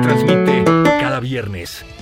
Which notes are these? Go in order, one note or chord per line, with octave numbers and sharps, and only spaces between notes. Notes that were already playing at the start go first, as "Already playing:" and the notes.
Already playing: B2
A3
F#3
A3
E3
D4